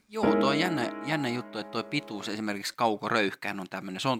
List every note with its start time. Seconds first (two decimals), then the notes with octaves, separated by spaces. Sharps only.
0.23 G#3 C#4 D#4 E4 A#4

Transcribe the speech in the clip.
Joo, tuo on jännä, jännä juttu, että tuo pituus, esimerkiksi kaukoröyhkähän on tämmöinen, se on